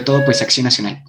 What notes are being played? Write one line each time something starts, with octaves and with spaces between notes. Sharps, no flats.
C#5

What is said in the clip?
todo pues acción nacional.